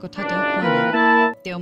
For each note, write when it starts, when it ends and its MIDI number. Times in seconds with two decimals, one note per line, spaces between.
0.18 0.59 30
0.18 0.59 37
0.18 0.59 62
0.62 0.92 52
0.62 0.92 58
0.62 0.92 60
0.62 0.92 65
0.62 0.92 70
0.62 0.92 71
0.93 1.25 58
0.93 1.25 64
0.93 1.25 81